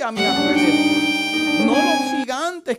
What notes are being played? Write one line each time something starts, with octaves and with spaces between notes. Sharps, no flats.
G3 F#5
C#4
D4
D#4
G5
D#4
D#4
D4
C#4
C4 G#5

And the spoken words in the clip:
a mi alrededor, no los gigantes